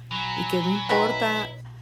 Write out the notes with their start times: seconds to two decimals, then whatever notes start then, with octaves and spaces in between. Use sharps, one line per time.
0.11 F#3 G#5 A#5 B5
0.89 D#3 F#3 E4 B4 B6